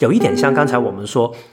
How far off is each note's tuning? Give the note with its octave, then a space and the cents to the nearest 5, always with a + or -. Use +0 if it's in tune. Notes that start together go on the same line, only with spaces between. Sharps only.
B3 +0 G4 +35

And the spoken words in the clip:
有一点像刚才我们说